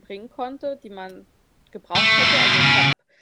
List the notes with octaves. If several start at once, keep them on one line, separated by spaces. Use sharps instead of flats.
A3
B2 F4
C#3